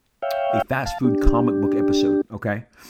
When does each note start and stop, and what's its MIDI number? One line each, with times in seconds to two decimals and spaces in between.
0.22 0.62 73
0.22 0.62 76
0.22 0.62 77
0.22 0.62 79
0.86 0.98 77
0.86 0.98 81
1.04 2.21 62
1.04 2.21 67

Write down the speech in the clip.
a fast food comic book episode. Okay